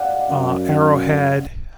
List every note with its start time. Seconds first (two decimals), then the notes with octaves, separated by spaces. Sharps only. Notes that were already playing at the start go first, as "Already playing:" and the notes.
Already playing: D5 F5 F#5
0.29 F#2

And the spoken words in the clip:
uh, Arrowhead,